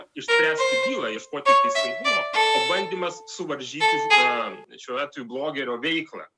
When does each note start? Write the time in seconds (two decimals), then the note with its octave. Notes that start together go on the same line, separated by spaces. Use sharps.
0.28 A#4
0.58 C5
1.46 C#5
1.75 E5
2.05 D5
2.33 A4
3.81 A4
4.10 G#4